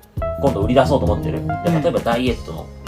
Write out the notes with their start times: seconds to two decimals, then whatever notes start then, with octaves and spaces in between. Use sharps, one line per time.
0.22 E2 E5
0.38 E2
0.54 D#3
0.70 C3
0.86 E2
1.02 E2
1.17 D#3
1.34 D#3
1.49 G2 F5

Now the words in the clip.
今度売り出そうと思ってる。例えばダイエットの